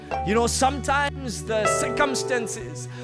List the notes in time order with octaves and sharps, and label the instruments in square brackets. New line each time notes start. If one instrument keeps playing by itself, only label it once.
[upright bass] D#2 [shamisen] C5 E5 G5
[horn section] G4 A4 [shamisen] C#5 D#5 [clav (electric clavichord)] E5